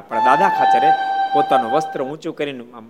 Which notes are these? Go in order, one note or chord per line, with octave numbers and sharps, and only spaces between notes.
A5
G5
G5